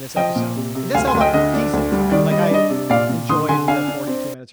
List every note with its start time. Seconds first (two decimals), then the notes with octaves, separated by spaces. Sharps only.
0.16 F3 D#5 G5
0.36 A#2
0.56 C3
0.75 C3
0.95 D2 F5 G#5
1.07 G#5 C6
1.14 D2
1.20 D#5 G5
1.34 D3 D#5
1.54 D4
1.73 D2
1.92 G3
2.12 D#3 D5
2.31 G3 D#5
2.42 D5
2.51 D4 D#5
2.70 C3
2.90 A#2 D5 F5
3.09 A#2
3.29 D3 C6 D#6
3.48 D3 G#5 C6
3.68 D4 F5 G#5
3.88 D4
4.07 C4